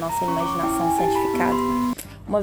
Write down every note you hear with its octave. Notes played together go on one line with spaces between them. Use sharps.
A#5
C#4 C#6
D6
C#6
E4 G5
G#5
G4 A5
B5
B3
B5
C6
B3